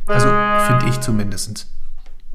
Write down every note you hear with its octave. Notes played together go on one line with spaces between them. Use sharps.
G#3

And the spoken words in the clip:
Also finde ich zumindest.